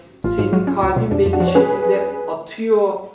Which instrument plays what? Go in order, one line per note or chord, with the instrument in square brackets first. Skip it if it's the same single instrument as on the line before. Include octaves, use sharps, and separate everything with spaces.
[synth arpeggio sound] A1 [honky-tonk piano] F4
[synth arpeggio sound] G#2
F#3
C#4
C#2
B2
[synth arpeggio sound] F2 [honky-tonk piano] D4
[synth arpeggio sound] F2
[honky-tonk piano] D4 F#4
[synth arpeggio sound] F3
[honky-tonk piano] C#5
[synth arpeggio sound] C#4 [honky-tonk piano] G#4 B4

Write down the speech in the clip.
senin kalbin belli şekilde atıyor